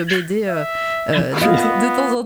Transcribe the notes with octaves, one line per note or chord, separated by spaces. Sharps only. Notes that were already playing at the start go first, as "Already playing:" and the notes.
E5
B3 F4 D#5 F5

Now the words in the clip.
BD euh, euh, de, de temps en